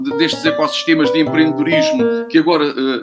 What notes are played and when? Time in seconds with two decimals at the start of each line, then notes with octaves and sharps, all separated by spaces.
0.11 A#4
0.33 C#4
0.46 D5
1.04 B4
1.26 C3
1.72 D#4
1.99 A#3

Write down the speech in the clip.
destes ecossistemas de empreendedorismo que agora